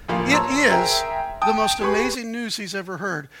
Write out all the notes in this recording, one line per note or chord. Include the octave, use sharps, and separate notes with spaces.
A1 D2 F3 A#3 F5
C#5 A5 A#5 C6 E6
G#4 A#4 C5 E5 G5 A#5
G5 A5 D#6
G4 G#4 B4 B5 C#6